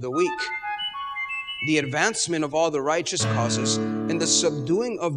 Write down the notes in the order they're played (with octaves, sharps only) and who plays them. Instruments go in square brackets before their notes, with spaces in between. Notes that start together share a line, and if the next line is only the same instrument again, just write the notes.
[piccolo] D#6
A5
F#6
C7
G#5
F#7
C#6
C7
E7
F#7
C#7
[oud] A2 D3 A3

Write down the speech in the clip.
the weak, the advancement of all the righteous causes, and the subduing of